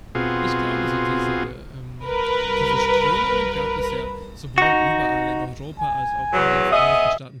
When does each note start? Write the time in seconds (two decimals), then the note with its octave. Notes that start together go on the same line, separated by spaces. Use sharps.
0.15 B2 C4 F4 F#4 G#4
2.05 C2 A#4 B4
4.58 D#4 F#4
5.80 G#5
6.33 E2 F#3
6.72 B3 G#4 D#5 E5